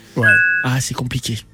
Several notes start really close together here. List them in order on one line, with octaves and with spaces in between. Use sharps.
G#6 F#6 E7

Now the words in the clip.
Ouais. Ah, c'est compliqué.